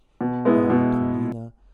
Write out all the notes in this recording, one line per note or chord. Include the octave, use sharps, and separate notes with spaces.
B2
G#3 B3 E4
B2